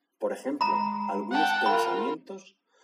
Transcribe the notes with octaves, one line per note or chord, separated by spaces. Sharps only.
G#3 A#5 B5
F#5 G5 A5
F4 A#4 B5